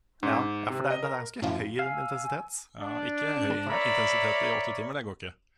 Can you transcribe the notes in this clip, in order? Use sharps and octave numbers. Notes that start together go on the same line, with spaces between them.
G#2
C3
D#5
A#4
F#2 A2 F3
F5 G#5 E6
D4
A#4 C#5 D5 E5 A#5 B5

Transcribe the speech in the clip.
Ja, ja for det er, det er ganske høy intensitet. Ja, ikke høy intensitet i åtte timer, det går ikke.